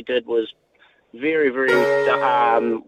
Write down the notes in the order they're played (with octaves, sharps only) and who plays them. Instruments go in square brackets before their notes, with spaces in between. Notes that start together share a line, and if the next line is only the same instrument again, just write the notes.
[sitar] C#3 A#4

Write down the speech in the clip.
did was very, very um,